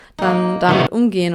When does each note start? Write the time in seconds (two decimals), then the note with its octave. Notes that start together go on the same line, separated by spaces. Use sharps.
0.19 A#3 D#4
0.69 C3 D#3 A3 B3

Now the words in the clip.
dann damit umgehen.